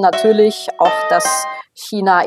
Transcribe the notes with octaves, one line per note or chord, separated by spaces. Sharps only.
F#4 E5
A4 D#5
G5 C6